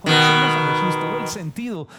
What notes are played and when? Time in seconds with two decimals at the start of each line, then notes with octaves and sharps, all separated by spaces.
0.06 B2 D#3